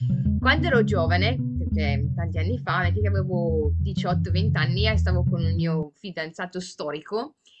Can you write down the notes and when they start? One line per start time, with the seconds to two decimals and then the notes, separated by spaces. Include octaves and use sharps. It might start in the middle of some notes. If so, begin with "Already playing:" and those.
Already playing: B2
0.10 C#3 F#3
0.25 E2 G#3
0.42 E2 B3
0.57 C#3 B3
0.73 C#3 G#3
0.89 F#2
0.95 B3
1.07 F#2
1.18 C#4
1.23 C#3
1.38 B2 B3
1.55 E2
1.66 B3
1.71 E2 G#3
1.88 B2
2.03 C#3 F#3
2.19 F#2
2.36 F#2
2.51 C#3
2.68 C#3
2.83 F#2
3.00 F#2
3.17 C#3
3.32 C#3 G#3
3.49 E2
3.64 E2
3.81 C#3
3.97 C#3 F#3
4.10 F#2 E3
4.29 F#2
4.34 E3
4.46 C#3
4.62 B2
4.78 E2
4.94 E2
5.11 B2
5.26 C#3 F#3
5.43 F#2
5.58 E3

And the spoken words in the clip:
Quando ero giovane, perché tanti anni fa, metti che avevo 18-20 anni e stavo con un mio fidanzato storico